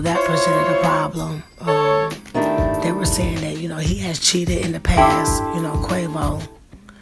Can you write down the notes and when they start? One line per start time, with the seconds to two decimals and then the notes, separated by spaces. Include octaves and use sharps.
0.15 E4 F4 C5 C#5
1.67 A4 C#5
2.34 D#3 A3 D4 E4 G4
4.97 D4 E4 G4 A4 G5 C6 E6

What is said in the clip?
that presented a problem. Um, they were saying that, you know, he has cheated in the past, you know, Quavo.